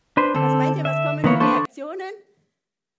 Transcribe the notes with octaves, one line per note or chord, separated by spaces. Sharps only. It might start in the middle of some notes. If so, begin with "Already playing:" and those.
D4 B4 C5
D3 C4 A4
E5
D#3 E3 A#3 B3 C#5
D4 A4 B4 C5 C#6